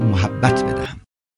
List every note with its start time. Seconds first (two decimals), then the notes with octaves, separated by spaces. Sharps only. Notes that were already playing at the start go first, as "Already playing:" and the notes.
Already playing: D#3 G3 C4 D#4
0.45 C3 G3 C4 G4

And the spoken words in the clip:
محبت بدهم.